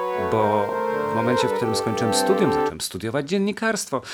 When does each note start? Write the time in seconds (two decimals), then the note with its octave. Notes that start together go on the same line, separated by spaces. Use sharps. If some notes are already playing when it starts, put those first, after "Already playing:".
Already playing: F#3 B4 C#5
0.13 A3
0.38 A3 A#4 C5
0.63 A3
0.87 D3
1.11 G2
1.36 G2 A4 B4
1.51 A#4
1.60 G2 G4 A4
1.85 G2
2.09 C4
2.34 D3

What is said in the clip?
bo w momencie, w którym skończyłem studium, zacząłem studiować dziennikarstwo.